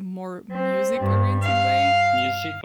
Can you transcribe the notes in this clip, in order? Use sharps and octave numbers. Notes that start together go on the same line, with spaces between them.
C4
G2
F5